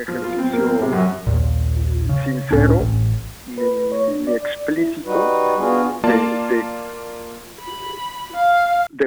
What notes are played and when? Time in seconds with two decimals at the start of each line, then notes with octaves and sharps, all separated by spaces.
0.08 F3
0.24 F4
0.38 C4
0.53 A#3
0.67 C4
0.82 C3
0.93 F#2
1.27 A#1 D#2 A#2
2.09 C#3
2.51 C#2 A2 C#4 D4
2.78 A1
3.58 B4
3.92 C#5
4.08 D4
4.27 D5
4.78 E4
5.06 G3 D#4 F#4 B4
5.59 B3 D4 F4 F#4 G#4
6.04 A#3 F4 D5 A5
7.60 B5
8.36 F5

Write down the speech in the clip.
ejercicio sincero ni, ni explícito de, de de